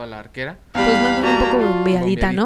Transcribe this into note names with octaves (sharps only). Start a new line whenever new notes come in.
E2 G3 F5 B5
A#3 F#4 D5 A5 A#5
F4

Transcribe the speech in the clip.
a la arquera. Pues más bien un poco bombeadita, ¿no?